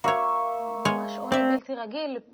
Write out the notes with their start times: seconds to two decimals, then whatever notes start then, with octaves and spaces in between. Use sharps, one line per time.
0.04 A#3 F#4 C#5 E5 C#6
0.85 G#3 C#5
1.32 C4 D5 E5